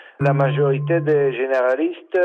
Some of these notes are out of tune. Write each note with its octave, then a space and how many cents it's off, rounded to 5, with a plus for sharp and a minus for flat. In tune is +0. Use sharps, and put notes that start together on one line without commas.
D3 -20 C6 +0